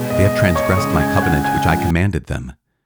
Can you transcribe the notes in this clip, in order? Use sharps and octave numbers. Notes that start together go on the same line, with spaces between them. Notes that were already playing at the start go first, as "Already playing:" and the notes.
Already playing: B2 G#3
D#5
C#5 C#6
C#3 G#3 D#5 D#6
G#5 G#6
G#6
F#5 F#6
G#5 G#6
C#3 F3 G#3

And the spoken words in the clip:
They have transgressed my covenant which I commanded them.